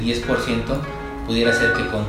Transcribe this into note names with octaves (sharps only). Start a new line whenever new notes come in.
A#3 C#4 G#4 F#6
D#6
D#6
C#4 G#4
A#3 C#4 F#4 F#6
F#6
D#6